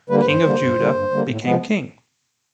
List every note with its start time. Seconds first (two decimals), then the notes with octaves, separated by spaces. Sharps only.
0.10 D3 G3 A#3 B4
0.20 B4
0.27 G2 C5
0.44 D3 G3 A#3
0.61 G2
0.78 D3 G3 A#3
0.94 G2
1.11 D3 G3 A#3
1.28 A2
1.44 F3 G#3 B3